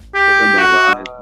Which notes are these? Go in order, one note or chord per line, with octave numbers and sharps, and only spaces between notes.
G4
F#4